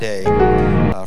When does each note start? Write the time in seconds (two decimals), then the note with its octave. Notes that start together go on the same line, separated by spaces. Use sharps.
0.25 A#1 G#2 D#3 A#3 G#4
0.40 F#4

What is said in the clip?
day uh,